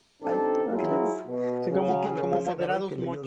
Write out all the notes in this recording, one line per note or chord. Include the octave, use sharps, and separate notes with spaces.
A1 C4 D4 D#4 A4
G#2 F#3 E4 F4 G#4
B2
C#3